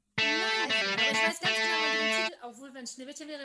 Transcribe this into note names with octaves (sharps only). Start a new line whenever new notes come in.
A3
A3
G3
A3
A3
A3